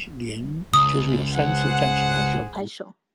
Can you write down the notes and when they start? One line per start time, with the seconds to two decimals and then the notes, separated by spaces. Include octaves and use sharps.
0.74 C#2 D#6
1.33 G#4 C5 F#5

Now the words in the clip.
连就是有三次站起来之后拍手，